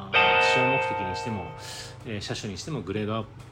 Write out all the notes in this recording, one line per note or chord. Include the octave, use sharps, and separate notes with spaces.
A#4 C5 D#5 F#5 A5